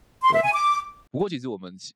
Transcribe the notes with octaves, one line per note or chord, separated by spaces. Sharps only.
C6
E5
G#5
D6